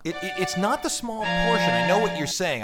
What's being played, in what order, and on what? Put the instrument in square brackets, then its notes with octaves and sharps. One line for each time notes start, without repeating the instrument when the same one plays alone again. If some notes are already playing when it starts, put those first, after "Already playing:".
[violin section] D5 F#5
[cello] F3 D5 [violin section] F5 G#5 [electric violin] A#5 G#6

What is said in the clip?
It, it, it's not the small portion. I know what you're saying.